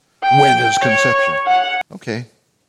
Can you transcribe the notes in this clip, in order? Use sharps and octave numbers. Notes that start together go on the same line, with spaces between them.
G5
C#5
F#5